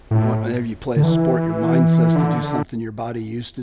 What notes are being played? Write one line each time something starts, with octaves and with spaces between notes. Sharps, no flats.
A2
D3
E3
D3
D3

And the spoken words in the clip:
whenever you play a sport, your mind says to do something your body used to